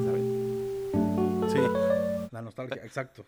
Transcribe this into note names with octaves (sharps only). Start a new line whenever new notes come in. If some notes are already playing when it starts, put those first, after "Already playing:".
Already playing: B2 A3 G4
G2 F#3 A3 D4
F#4
A4
B4
C#5
D5